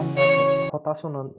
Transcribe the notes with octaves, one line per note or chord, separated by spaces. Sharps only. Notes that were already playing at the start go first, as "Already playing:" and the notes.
Already playing: C#3 E3 C#4 F#4
C#5